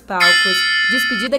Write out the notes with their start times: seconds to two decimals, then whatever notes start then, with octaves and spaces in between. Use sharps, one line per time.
0.20 E6 F6 A6 C7 C#7 D#7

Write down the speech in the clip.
palcos. Despedida